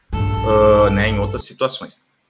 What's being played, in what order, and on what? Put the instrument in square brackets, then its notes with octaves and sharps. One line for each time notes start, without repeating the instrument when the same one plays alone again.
[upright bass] A#1 G2 [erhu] A4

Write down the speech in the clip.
uh, né, em outras situações.